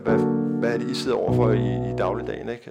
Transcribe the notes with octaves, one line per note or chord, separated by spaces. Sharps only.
D3 F#3 A#3 F#4 A4
B1 B2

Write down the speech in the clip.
Hvad, hvad er det, I sidder overfor i, i dagligdagen? Ikke?